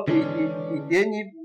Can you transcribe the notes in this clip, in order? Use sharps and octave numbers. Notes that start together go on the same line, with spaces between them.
D3 E3 G#3 C#4 D4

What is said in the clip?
и, и, и те ни